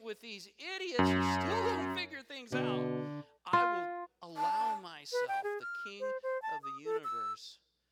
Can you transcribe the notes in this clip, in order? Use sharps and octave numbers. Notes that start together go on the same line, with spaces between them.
F#2
B2 D3
F4
A5
B4
G5
G#4
F6
C5
C5
A5
D#6
A4
E6